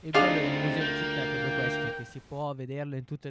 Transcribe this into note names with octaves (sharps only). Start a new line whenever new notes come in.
D2 C4 D4 D#4 F4 G#4 F5
A#3 G5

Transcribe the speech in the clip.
Il bello del museo in città è proprio questo, che si può vederlo in tutte